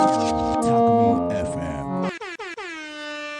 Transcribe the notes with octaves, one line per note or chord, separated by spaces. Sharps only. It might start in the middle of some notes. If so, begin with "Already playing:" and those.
Already playing: C4 D#4
A#3
A#3
F2
C#3
F#3